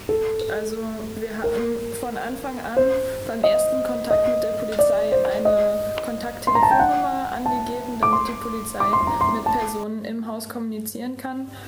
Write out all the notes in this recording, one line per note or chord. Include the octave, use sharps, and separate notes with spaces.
A4
A#4
C5
D#5
D#5
D5
C5
D#5
C6
A#5
A5
G5
F#5
A5
D6
C6
D6
C6
A#5
C6
A5